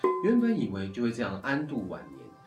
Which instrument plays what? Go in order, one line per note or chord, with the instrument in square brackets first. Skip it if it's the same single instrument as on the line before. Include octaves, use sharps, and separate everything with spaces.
[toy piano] F#4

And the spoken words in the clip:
原本以为就会这样安度晚年，